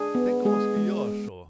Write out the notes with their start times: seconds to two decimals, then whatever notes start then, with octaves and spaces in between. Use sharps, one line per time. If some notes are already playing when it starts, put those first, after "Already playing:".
Already playing: D4 G#4
0.15 B3
0.45 G#3 G#4
0.76 G#3